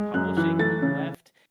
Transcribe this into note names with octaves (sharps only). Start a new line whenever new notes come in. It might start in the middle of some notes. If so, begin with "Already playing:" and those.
Already playing: G#3
F#2 F#6
E3 F#6
A3 A6
C#3